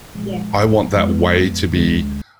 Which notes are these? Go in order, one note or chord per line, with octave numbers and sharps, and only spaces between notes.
A#2 F3 G#3
F2 F3 G#3 B3
D2 D3 G#3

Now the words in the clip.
yeah. I want that way to be,